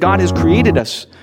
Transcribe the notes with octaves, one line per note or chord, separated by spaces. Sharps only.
F#2
E2